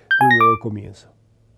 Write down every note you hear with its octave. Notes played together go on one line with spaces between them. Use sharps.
G6
G#5
A#6
D6